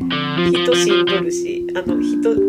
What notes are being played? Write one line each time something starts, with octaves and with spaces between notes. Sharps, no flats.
D3
F3
F3
F3
F3
F3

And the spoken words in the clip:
人死んどるしあの人